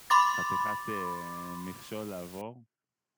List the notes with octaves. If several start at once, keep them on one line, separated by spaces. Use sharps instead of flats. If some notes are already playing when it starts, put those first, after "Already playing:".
B5 C6 D6 A6